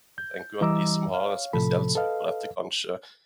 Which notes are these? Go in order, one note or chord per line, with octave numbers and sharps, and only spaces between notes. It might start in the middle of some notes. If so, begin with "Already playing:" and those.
G6
E3 G3 D#5 A#5 D6 E6
C#5 F5
A2 C3 F3 A4 B5
A4 B4 D#5 F5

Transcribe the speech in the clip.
jeg tenker jo at de som har et spesielt syn på dette, kanskje